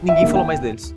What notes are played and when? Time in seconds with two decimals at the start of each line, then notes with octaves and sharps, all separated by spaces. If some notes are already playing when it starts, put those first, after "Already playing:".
0.09 E5
0.22 D#3 A#3
0.35 G5